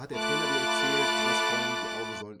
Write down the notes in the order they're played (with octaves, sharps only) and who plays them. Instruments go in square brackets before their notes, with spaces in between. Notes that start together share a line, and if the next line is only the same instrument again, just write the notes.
[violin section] A3 F4 B5 D6 F#6 A6